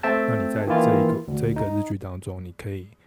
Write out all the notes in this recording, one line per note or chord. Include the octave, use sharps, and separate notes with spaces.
A3 C4 E5 G5 A5
D#3 E3 A#3 E4 F4
D2
D#4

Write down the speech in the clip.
那你在这一个这一个日剧当中，你可以